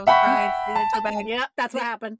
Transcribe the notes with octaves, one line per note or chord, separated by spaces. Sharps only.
E5 F#5 G5 B5 C#6 B6
A5